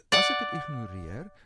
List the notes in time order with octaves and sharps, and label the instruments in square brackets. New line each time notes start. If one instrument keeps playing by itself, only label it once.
[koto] D5 F#5